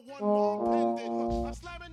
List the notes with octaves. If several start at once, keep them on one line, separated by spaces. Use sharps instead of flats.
G#3
A#2
A#2